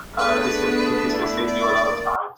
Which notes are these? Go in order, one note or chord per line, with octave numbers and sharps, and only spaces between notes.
A3 B3 D4 G#4 B4
E4
D5
A#3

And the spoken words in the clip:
Uh, this can this can save you a lot of time.